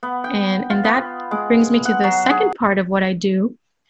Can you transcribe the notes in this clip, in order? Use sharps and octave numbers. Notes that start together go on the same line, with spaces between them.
B3
G5
F4
B3
G#3
F#5
F#3
G#4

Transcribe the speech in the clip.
And, and that brings me to the second part of what I do,